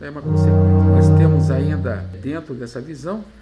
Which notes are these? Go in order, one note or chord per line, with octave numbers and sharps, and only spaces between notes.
F#2 D#3